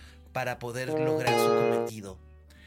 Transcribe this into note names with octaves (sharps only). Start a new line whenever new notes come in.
D#3
A#2 G#4